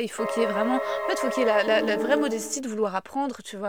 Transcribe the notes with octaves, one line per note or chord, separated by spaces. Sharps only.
G#4 C#5 D#5 E5 A#5 C6
A3 D4 D#4 G#4 A4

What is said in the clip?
Il faut qu'il y ait vraiment... En fait, il faut qu'il y ait la, vraie modestie de vouloir apprendre, tu vois.